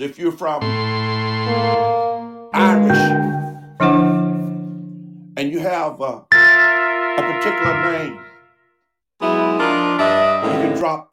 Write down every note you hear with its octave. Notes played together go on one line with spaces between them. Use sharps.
A2 C6
A#3
G#3 F#4 A#4 B4 F5
D3 F#4 A#4 G5
D3 F3 D4 E4 C5 F#5
F4 A#4 E5 A6
F#3 G#3 B3 E4
F3 D4 D#4 F4 A#4
G2 D4 D#5 E5
A2 C3 E3 G#3 A#3 C#4